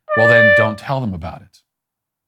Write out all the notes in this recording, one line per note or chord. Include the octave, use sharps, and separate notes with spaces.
D5